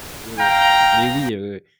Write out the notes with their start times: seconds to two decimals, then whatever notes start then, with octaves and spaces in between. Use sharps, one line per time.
0.39 F5 G5 A#5